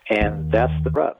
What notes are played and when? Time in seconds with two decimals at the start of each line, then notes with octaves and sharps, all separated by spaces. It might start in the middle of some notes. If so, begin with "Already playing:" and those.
0.21 D#2